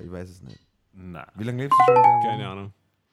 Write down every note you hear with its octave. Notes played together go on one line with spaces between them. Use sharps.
C6
F#5
B4
A5
G#5